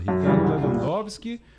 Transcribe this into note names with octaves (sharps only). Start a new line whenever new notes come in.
F#2
C#3 E3 G3
C2
A#2 G3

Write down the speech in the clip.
Ricardo Lewandowski